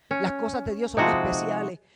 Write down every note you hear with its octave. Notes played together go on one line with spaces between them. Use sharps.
C#4
C3 F3 G#3 D#4 F#4